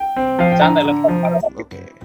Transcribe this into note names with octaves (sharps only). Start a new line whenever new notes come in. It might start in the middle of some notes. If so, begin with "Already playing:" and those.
Already playing: G5
C4
F3 F5
G5
D3 A#5
D3
F3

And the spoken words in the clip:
Santai laptop oke